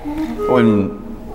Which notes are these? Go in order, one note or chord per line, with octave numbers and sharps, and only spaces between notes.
D4
D#4
A#3
G#4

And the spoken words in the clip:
When